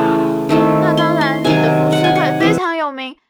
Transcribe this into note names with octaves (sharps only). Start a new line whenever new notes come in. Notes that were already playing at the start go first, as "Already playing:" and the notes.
Already playing: C#3 E3 A3 A5
D#3 A3 C4 E4
C6
C6
C3 D#3 F#3 G#5
F#5
G#5
F#5
E3 C4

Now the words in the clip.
那当然，你的浮世绘非常有名。